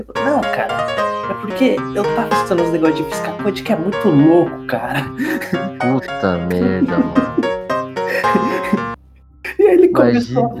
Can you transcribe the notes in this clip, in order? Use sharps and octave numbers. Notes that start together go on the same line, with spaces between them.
A#2 A#4 C#5
G#3 C#5 F5
A#2 F5
D#5
C#5
G#3 C5 D#5
A#2
F#3
C3
D#3 G#3 A#4
A#2 G#4 C5
G#3 A#4
C#3 A#4
F3 G#3
C3
D#3 G#3
A#2 A#4 C#5
G#3
C3
F#3
C3
F#3
C3 C#5 F5
F#3 D#5 F#5
C#3 C#5 F5
G#3
C#3
F3 G#3
A#2 C5 D#5
F#3 A#4 C#5
C3 C5 D#5
F#3 A#4
A#2 G#4 C5
F#3
A#2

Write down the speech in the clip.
Aí falei, não, cara, é porque eu tava estudando os negócios de física quântica que é muito louco, cara. Puta merda, mano. E aí ele começou Imagina.